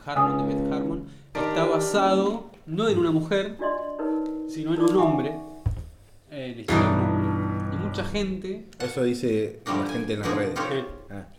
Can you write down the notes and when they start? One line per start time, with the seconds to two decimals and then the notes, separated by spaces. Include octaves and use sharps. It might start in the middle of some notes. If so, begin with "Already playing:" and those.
0.15 C#2 C#3 G#5 D#6
1.35 D#3 D4 G4 A#4
1.94 F#1
3.59 D4 F4 F#4 D5 D#5 C6
3.99 D#4 A#4 B4 C#5
4.76 D#4 A#4 D5 D6
4.98 E5 F#5 G#5 C#6
6.68 B1 G2 E3 D4 D#4
8.80 A#2 F#5 A5
9.66 D3 F3 G3 A3 D4 D#4
9.89 G#5
10.23 B2 D3 F3 D4 D#4 G#4
10.56 D#4 F4 G4 A4 C5 C#5